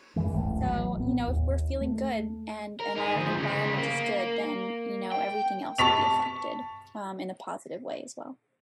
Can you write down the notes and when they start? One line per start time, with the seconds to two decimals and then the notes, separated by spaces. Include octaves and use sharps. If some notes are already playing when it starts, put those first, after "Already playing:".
0.16 F#2 D#3 E3 G#3
0.33 D1 A1 G#2 A3
0.62 E3 F#3
0.96 A1 B3
1.28 D#2
1.81 A3
2.80 A#4
2.96 D#4 G#4
3.15 D2 F3
3.38 C#3 G3
3.77 A#3
5.12 G5
5.78 A5 C#6 B6 F7